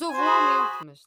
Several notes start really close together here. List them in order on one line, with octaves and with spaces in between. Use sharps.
G#5 C5 F#4 B5 G#4